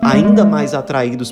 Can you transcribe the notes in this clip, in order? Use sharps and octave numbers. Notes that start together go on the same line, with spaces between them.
A#3
G#3
G#3